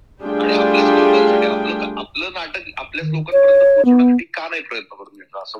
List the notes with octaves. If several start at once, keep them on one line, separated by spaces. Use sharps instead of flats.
G3 A3 D4 F4 G#4 G5
D#3
C#5
B3